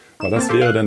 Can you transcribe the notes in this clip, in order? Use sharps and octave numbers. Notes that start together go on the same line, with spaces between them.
D#3 E7
A#3 C4 A5
F4 G4 A4 C5
F5 F#6